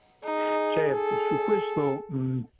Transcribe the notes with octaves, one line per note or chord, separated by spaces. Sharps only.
D#4 G#4
A4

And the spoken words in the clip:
Certo, su questo mh,